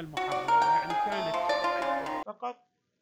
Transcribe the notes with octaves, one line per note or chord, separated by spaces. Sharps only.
F#4
D5
A#4
G5
G#4
A3
F3
D5
F4
C#3
D#3